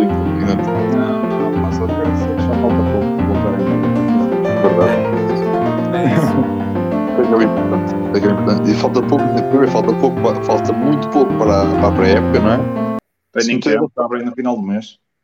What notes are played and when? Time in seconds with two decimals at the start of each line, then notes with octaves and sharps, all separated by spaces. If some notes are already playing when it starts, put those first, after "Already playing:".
Already playing: G3 F4
0.09 F2
0.25 D#3
0.42 A2
0.59 F3
0.67 A#4
0.75 A2 A4
0.91 A3 G4
1.08 A3
1.23 F3
1.30 G4
1.39 D3 A4
1.52 G4
1.56 F2
1.64 G4
1.72 F2
1.88 D3 D#4
2.04 F2 D4
2.20 D3 C4
2.38 F2 C4
2.53 G3 A#3
2.70 F2 C4
2.86 C3 C4
3.01 C3 A#3
3.18 F2 D4
3.34 A#2 D#4
3.47 G3 D4
3.59 C4
3.66 A#2 D4
3.83 A#2 C4
3.95 A#2 D4
4.08 A#3
4.15 G3 C4
4.31 F3 G4
4.45 D5
4.49 A2
4.56 D5
4.64 F3 C5
4.81 A2 D5
4.88 A#4
4.92 C5
4.97 A2
5.05 A#4
5.13 F3 A4
5.29 F3 G4
5.42 A3 A4
5.53 F4
5.61 A#2 D#4
5.77 F3 D#4
5.94 F3 F4
6.10 A3 D#4
6.27 G2 A#3
6.42 G2
6.60 G2
6.75 F3 C4
6.91 A3 D4
7.07 A3 C4
7.23 A3 A#3
7.40 F3 C4
7.56 G2 D4
7.73 F3
7.89 G2
8.05 G2
8.22 A#2 D#4
8.37 A#2
8.54 G3
8.70 A#2
8.86 G3
9.03 A#2
9.19 C3 F4
9.34 C3
9.51 C3
9.67 F3 G4
9.84 F3
9.91 G4
10.00 C3
10.17 A2 G4
10.29 G4
10.33 A3
10.41 G4
10.48 A2 F4
10.64 A2
10.82 A3
10.97 A3
11.14 G3
11.30 D#3
11.46 F2
11.62 D#3 G4
11.74 F2 F4
11.87 C4
11.95 F2 A#3
12.11 F3 C4
12.23 A#2 C4
12.36 D#4
12.44 A#2 C4
12.59 A#2
12.76 A3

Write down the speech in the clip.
ainda, ainda nos bate. Não, não, pá, só quero dizer que já falta pouco para voltar a NBA. É só isto. Verdade. É isso. É isso. é o importante. É o importante. E falta pouco, primeiro falta pouco, falta muito pouco para, para a pré-época, não é? Tem ninguém que abre no final do mês.